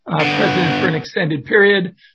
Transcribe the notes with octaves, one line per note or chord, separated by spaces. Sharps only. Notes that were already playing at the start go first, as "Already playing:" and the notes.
D3 B3